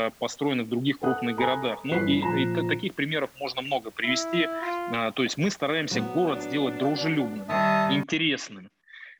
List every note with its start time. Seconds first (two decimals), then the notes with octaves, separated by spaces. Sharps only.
1.02 A4 B4 F#5 D#6 F#6
1.37 A4 G#5 A#5 B5
1.91 G1 E3 B4 F#6 B6 C7
2.22 A#1 F3 A#5 E7
4.04 E4
4.61 F4
5.91 F#3 B3
6.31 D4
7.49 D#3 G3 E5 A5 D#6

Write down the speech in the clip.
построенный в других крупных городах. Ну и, и таких примеров можно много привести. То есть мы стараемся город сделать дружелюбным, интересным,